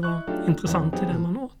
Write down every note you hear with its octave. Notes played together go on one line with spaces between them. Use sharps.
E4 D#5 C#6 F#6
F#3 A3 D4 D#4 F4 G4
E2 C3 D#3 E3 C#4
F#3 B3 C4 D#4 G4 G#4
F3